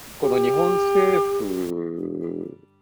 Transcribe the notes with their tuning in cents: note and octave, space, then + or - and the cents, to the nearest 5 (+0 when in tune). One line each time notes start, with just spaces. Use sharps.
G4 +30